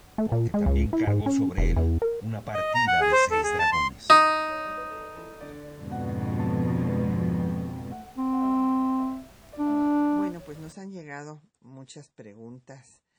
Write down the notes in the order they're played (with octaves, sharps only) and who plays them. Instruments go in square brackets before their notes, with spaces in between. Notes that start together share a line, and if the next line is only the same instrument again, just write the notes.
[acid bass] A3
A#2
G#3
C#2
E4
G#2
C#4
E1
E2
A#4
[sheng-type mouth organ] D#5
A#5
F#5
G#4
C5
A4
G#4
A5
C6
[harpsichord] D#4
[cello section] F2 G#2 B2 D3 F3
[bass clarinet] C4
D4